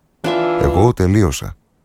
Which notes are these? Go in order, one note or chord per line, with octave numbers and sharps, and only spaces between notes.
E3 D4 F4 E5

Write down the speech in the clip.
Εγώ τελείωσα.